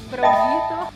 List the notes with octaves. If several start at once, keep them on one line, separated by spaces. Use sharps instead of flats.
D#5 E5 G5 A5 B5 D#6